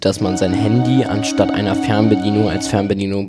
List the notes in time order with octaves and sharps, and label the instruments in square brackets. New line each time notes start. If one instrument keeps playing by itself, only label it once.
[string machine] C#4 D#4 F#5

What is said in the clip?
dass man sein Handy anstatt einer Fernbedienung als Fernbedienung